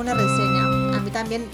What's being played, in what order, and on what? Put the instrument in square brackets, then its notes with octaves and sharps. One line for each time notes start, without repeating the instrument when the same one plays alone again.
[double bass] C3 [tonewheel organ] G3 C4 C5 [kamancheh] E6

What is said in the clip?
una reseña. A mí también